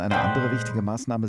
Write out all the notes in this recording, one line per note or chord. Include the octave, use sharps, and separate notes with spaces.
A#2 G#3 A3 B4 C5 D5 F#5 G5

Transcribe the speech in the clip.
Eine andere wichtige Maßnahme